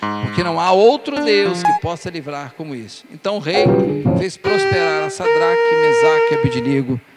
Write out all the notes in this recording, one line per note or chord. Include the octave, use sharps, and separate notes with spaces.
G#2
E7
D4
F3
G#5
F4 F#4 B4 C#5 F#5 G5
C#3 F#3 G3 F4 G4 B4
D3 G#4
F2 A2 C#3 F#3
G4
A#4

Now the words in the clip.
porque não há outro Deus que possa livrar como isso. Então o rei fez prosperar a Sadraque, Mesaque e Abednego